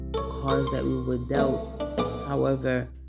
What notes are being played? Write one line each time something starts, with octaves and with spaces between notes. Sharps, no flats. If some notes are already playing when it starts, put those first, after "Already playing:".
A4 C#5
A#4 C5 C#6
C6
E2 C#3 A3
D4
A#1 B3 G#4 D6